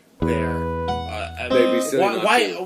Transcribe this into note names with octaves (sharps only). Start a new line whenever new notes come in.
E2 B4
F#5
C4 D#5